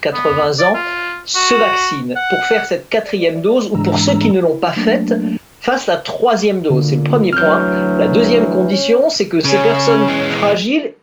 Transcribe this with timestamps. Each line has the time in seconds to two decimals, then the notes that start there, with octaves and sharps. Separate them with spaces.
0.13 B3
0.59 D5
0.74 F4
1.35 F#4
2.15 F#5
3.06 D5
3.75 G#2 E3 G#3 D4 A#5 E6
4.45 E4
4.76 F#3 A3 A#3 D4
6.70 A#2 D3
7.33 F2 F#3 F6 G6
7.45 D2 E3
8.73 C#4
9.45 C#3 C#4
10.08 E3 G#3